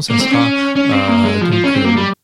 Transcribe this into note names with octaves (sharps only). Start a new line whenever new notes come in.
A#3
C4
C#4
C#4
C4
A#3
G#3
F3
F3
C#4
C4
A#3
G3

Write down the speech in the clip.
Ça sera donc le,